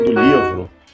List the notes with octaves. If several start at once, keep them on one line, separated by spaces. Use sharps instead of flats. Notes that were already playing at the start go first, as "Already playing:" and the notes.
Already playing: A#3 C#4 E4 A#4
D#4 F#4